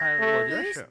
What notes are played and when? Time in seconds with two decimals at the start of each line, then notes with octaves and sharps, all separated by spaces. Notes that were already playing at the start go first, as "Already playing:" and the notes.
Already playing: G#6 A#6
0.19 A3